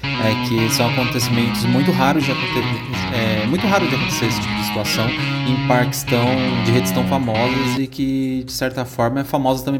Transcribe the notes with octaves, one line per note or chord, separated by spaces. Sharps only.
C#3
B2
D#3
C#3
D#3
C#3
D#3
B2
G#2
B2
G#2
F#3
C#3
D#3
F#3
D#3
B2
F#2
G#2
F#2
G#2
G#2
B2
G#2
B2
C#3
F#3
D#3
B2
G#2
G#2
D#3
F#3
D#3
D#3
C#3
C#3
B2
G#2
G#2
F#2
G#2
B2